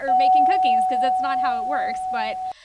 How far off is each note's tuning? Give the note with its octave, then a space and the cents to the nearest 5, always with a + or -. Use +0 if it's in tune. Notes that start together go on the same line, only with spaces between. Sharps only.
F#5 +15